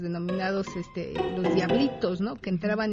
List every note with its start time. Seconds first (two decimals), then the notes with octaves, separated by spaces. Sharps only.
0.29 C#5
0.67 C6
1.16 F#4 A#4
1.44 B1 E3 C6
1.69 C3 A#3 B4 B5